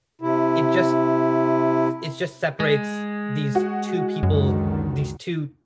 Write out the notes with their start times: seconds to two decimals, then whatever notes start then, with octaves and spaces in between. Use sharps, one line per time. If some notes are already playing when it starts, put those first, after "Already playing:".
0.22 C3 E4
2.60 G#3
3.55 F#4
4.23 C#2 F#2 D3 D#3